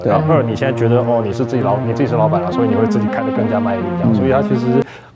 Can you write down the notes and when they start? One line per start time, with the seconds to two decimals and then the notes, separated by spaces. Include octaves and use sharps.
0.11 D#3
0.35 A#2
0.61 A#2
1.60 C3
1.84 A#2
2.08 D#3
2.33 F3
2.52 C4
2.70 A#3
2.88 G#3
3.08 C4
3.36 G#3
3.44 A#3
3.81 F3
4.06 C3
4.30 G#3
4.50 G#3
4.55 A#3